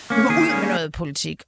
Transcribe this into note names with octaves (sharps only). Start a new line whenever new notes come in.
A#3 C#4
D#3 G#4
G3 A#3 C#4